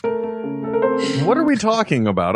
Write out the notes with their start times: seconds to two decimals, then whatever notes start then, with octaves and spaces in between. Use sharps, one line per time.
0.04 A3 A#4
0.23 A3
0.44 C#3
0.62 A3 A4
0.73 A#4
0.82 C4 C5
1.03 C#3
1.22 C4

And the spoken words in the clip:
what are we talking about?